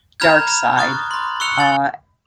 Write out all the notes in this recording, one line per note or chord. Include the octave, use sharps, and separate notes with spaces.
A#5 B5 F6 G6 G#6
B5
C#6 D#6 F#6 A6
B5 C6
C#6 E6 F#6 C#7 F7 G7
A6 F#7